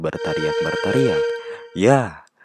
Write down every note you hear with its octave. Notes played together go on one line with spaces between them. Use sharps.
A#4 G6